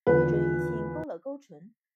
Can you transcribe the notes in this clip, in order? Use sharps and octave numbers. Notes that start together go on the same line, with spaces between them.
E2 D3 F3 B4